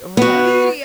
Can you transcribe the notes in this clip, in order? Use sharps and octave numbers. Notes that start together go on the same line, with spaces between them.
B3 F#4